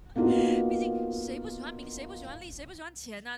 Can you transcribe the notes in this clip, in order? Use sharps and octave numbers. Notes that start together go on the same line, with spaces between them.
A#3 B3 D#4 F4 F#4 A#4